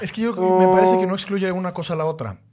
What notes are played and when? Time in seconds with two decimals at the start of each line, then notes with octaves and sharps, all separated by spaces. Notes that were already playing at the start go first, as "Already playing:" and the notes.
0.39 F#3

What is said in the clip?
Es que yo me parece que no excluye una cosa a la otra.